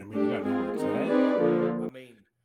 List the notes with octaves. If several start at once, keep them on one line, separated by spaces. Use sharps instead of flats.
A3 D4 G4
G#3 C4 F4 G#4
D#3 G#3 C4 D#4
C4 D#4 G#4 B4 D5
D3 F3 A#3